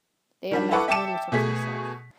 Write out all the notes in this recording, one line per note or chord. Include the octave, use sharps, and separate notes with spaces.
D#3 G3 D4
E4 A4 B4 F#5 C#6 D6
E5 G5 A5 D6 C#7 E7
B2 A3 G#4 B6